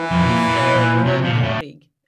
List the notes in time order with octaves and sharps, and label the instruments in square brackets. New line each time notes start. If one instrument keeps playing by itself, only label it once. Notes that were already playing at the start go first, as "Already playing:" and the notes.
Already playing: [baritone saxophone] E3
[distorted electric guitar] F2
B2
A#2
A#2
B2
A#2
[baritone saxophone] F3
[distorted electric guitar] C3 [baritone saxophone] F#3
[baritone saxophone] F3
[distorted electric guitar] A#2
[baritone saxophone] D3
[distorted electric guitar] A2